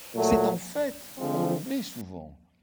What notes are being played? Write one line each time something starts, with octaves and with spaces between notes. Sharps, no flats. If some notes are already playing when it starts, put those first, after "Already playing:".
A#2 F#3 A3
D3 F3 G#3 C4